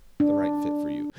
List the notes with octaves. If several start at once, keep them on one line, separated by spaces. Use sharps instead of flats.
D4